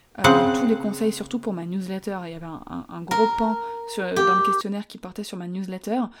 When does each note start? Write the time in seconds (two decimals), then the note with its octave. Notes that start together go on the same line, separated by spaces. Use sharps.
0.24 C#3 C4 F#5
3.11 A#4
4.16 G4